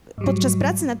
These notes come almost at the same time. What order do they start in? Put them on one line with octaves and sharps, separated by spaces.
G#2 G3 F#3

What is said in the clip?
podczas pracy nad